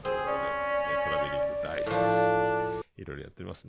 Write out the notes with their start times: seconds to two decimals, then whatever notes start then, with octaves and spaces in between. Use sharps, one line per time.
0.05 C4 G#4 C5
0.27 C#4 D5
1.86 A2 F3 D4